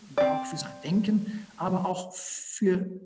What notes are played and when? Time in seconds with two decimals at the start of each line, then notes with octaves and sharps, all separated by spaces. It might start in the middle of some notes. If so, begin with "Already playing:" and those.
0.18 C4 D5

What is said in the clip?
wie auch für sein Denken, aber auch für